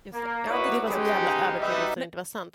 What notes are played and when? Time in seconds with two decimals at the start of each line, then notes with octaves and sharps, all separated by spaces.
0.12 A#3
0.46 D#4 E4 F#4 B4 C#5 D5
0.84 G#3 B3 C#4 D#4 G4 G#4
1.58 G3 D#4 F#4 B4 E5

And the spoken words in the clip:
Just det. Ja, det, Det, var jag så jävla övertydligt så det Men- inte var sant.